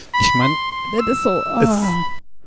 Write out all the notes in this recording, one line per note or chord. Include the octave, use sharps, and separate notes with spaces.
B5
C6
C6
E6
B5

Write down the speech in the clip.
Ich meine, das ist so, oh, Es-